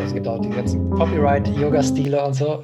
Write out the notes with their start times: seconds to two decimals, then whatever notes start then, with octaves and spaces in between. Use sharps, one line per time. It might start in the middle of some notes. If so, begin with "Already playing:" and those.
Already playing: G2
0.13 G2
0.39 G#3
0.66 F2
0.92 G3
1.18 G#2
1.44 G#3
1.70 C4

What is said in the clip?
Es gibt auch die ganzen Copyright-Yoga-Stile und so.